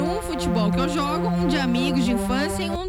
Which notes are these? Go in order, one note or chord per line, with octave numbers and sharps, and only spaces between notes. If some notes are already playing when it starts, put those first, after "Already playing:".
Already playing: F3
G3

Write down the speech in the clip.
Um futebol que eu jogo, um de amigos de infância e um